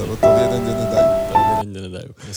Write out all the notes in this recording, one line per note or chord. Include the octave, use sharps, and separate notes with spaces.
G2 G3 E5
E5
A5